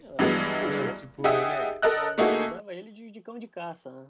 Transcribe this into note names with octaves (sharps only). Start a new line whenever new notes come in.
G2 E3 F#3 G#3 B3
D#4 G4 G#4 E5 F#5 D#6
A4 A#4 D#5 F#6
A3 A#3 D#4 E4 F#4 G#4